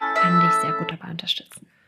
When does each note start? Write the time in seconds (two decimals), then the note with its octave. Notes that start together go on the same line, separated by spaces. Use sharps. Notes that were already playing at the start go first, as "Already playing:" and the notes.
Already playing: A3 C#4 E4 A4
0.16 E5